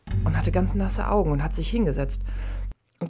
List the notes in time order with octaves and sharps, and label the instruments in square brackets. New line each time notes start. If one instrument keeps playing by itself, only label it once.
[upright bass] F#1 G#2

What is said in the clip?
und hatte ganz nasse Augen und hat sich hingesetzt und